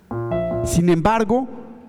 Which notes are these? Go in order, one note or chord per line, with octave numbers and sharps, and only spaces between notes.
A#2
A#1 E5
A#2